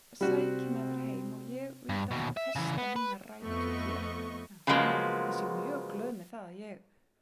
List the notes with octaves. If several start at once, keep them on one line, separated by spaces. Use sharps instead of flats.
C3 G3 C4 F#4
G2
D#2 B2
E5
C#3 E3
B3
B4
F2 A3 B3 D#5 C#6
C#3 F3 F#3 G#3 A#3 B3